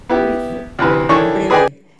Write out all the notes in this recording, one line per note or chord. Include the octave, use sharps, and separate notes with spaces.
B3 E4 G4
D2 C3 E3 B4
D#3 E3 D4 A4 C#5 C#6
G#4 B4 D5 D#5 G5 G#5